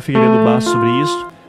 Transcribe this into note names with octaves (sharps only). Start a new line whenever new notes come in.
A3
F4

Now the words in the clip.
Figueiredo Basso sobre isso